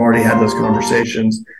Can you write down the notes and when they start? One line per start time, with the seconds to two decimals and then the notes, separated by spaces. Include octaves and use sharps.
0.13 A#2 A#5
0.30 A#2 C6
0.47 G3 A#5
0.64 A#2 A5
0.74 A#5
0.81 G3 A5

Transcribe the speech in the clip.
already had those conversations